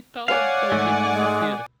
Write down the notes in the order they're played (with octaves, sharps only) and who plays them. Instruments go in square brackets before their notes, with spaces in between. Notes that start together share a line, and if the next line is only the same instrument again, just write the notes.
[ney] C#5 [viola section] D5 F#5 G#5 [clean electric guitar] F5
[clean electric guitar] G#2 A3
[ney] G#3